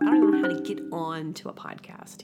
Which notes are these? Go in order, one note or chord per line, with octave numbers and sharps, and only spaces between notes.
D4
D#4
G4
C#4
C5